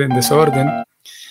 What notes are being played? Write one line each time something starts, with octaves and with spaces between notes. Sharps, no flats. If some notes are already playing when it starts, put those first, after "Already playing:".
A#2 G5
G5
G5
F5
A#2 E5